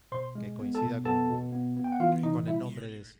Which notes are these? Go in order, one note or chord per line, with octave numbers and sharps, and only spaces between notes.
B2 C5 C6
G#3
B3
A4 A5
B2
B3 A4 A5
B2
B3
B3
G5
F#5
E3 F4 F5
C3 D#4 D#5
G3 E4 E5